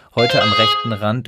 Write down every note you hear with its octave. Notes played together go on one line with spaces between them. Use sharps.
F5
C5
G#4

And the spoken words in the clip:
heute am rechten Rand